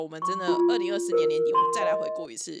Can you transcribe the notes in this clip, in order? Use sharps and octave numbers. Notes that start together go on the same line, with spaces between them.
C#6
F4
A#4
C6
D#5